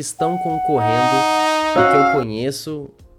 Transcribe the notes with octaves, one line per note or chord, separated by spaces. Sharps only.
F#5
D#4
C#4 F#4 F5 F#5 E6